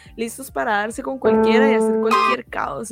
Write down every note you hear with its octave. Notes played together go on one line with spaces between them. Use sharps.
A3
G4 C6 D#6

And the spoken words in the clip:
listos para darse con cualquiera y hacer cualquier caos.